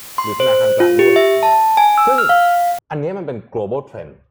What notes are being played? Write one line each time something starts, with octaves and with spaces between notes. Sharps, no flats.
C6
C5
F4
G4
E5
A5
G#5
E6
F6
F5